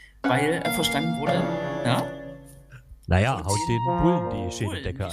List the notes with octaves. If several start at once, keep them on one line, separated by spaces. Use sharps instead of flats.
C#4 B4 F#5
A#3 F5
C#3 E3 F3 D4 C#5 F5
A#5
F3
A#2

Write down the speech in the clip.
weil äh, verstanden wurde, ja, Naja, Also haut den- Bullen die Bullen, Schädeldecke die ein.